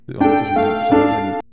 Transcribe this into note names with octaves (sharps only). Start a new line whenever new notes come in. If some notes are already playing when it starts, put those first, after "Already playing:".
D4 A4 G5
A3 F5
D4 A4